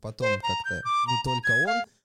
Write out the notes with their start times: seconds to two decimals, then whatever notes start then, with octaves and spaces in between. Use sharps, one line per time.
0.21 C5
0.43 A#5
0.65 G6
0.84 D6
1.07 A#5
1.26 A#5
1.44 G#6
1.67 F5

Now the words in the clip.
потом как-то не только он,